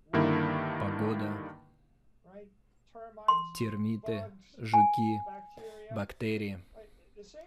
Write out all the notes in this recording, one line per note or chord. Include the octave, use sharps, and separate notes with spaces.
G2 D3 D#3 A#3 E4
C6
G#5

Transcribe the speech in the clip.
погода, термиты, жуки, бактерии.